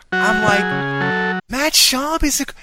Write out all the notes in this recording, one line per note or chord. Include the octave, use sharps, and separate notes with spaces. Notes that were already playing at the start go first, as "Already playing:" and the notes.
F#3 F#4
F#3
G#4
C#3
F#3 A4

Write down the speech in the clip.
I'm like, Matt Schaub is a,